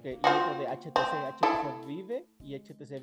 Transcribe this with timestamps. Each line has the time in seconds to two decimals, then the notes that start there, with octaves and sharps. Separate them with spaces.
0.24 C4 F4 F#4
0.96 C4
1.43 E4 A4